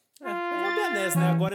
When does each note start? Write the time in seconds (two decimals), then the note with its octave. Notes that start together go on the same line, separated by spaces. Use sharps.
0.25 F4
0.64 A6
1.15 G2 E3 C#4